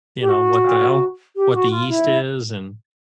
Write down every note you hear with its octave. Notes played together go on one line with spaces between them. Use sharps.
G4
F#4
G4
F#4
F4
E4